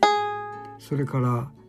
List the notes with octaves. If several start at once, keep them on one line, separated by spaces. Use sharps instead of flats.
G#4